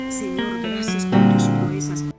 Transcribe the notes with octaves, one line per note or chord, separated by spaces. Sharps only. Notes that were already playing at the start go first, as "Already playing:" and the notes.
Already playing: C4
A#3
A3
F#3
A#2 D3 G3 C4 F#4